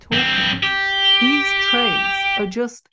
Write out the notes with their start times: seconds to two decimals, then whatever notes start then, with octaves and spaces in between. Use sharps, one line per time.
0.13 G2 C4
0.63 G4